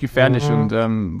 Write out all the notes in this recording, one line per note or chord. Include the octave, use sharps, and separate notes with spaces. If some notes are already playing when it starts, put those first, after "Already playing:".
B2
D3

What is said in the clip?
gefährlich. Und ähm,